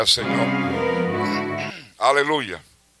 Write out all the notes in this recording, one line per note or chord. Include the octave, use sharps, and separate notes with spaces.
C3 G3 C#4 F#4 G#4 F5
F2 F3 G#3 B3 A#4 B4
G#2 D3 E4 F#4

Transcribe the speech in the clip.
al Señor. Aleluya.